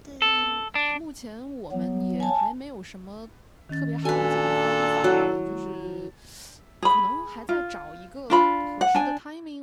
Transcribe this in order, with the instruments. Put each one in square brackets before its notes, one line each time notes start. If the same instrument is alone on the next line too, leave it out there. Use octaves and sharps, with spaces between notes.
[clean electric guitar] A4
D4
[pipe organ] F#3 B3
[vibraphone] G#5 A5
[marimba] D#3 C#4 A6
[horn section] A#2 D4 A4 [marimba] F#4 [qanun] B4 G#5
[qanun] F#3 [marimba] E4 F#5 F#6
[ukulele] G#4 B5
F4
D4 F4 B5
F#5
D4 G#5